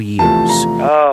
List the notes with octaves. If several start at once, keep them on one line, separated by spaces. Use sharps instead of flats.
E2 C3 F3 A3 A5
A#5